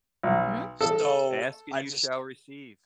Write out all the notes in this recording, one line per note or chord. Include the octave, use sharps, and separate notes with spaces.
B1
A4